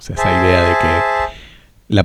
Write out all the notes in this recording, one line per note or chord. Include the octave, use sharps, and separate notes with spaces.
G#4 C5 E5 G#5 A5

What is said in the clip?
sea, esa idea de que la